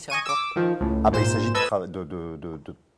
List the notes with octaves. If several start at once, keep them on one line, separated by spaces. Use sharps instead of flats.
D#5 G#5 C#6 D#7
D6 E6
D#3 F3
C#2 A2
G#1 A#2 C5 E7
A4 B4 D#5 E6 G#6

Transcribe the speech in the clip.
s'y rapportent? Ah bah, il s'agit de, de,